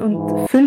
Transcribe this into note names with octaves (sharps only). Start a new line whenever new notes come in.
G#2 E3